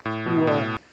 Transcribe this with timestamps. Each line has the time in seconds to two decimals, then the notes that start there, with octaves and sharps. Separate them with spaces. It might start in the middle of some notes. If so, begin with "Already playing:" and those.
0.05 A2
0.26 B2
0.47 A2